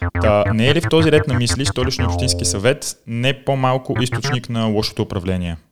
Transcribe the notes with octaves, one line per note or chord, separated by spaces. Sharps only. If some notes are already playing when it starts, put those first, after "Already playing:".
F2
F2
E2
G2
A2
A2
G2
G2
G2
F2
G2
E2
F2
A2
A#2
C#3
D3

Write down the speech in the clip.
Та, не е ли в този ред на мисли столичния общински съвет не по-малко източник на лошото управление?